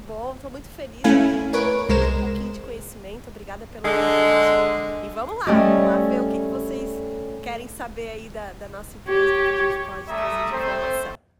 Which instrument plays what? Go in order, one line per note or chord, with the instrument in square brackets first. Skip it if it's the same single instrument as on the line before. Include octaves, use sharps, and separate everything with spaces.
[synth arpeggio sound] A3 C#4 E4 F5 G#5
A#4 B4 C#5 D7
C2 G#3 A#4 C5 E7
[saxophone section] D3 G#3
[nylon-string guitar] G3 A3 C#4 G4 D5 D#5
[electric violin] G4 [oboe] C#5
[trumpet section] G3 A3 E5 A#5 D#6
A3 C4 C5